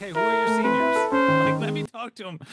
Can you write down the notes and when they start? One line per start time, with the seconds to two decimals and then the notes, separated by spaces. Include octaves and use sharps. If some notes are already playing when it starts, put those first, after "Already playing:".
0.15 E4 A#4
0.31 A4
0.47 A3
0.63 C4 B4
0.80 E4
0.96 A4
1.12 C#4 C5
1.28 D#3
1.45 D#3
1.60 G#3